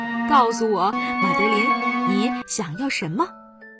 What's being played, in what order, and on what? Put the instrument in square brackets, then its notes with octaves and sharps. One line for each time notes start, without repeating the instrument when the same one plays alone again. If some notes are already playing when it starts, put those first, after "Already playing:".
Already playing: [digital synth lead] A#3 [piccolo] A#5
[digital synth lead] B3 [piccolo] C#6
[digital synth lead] C#4
B3
A#3
B3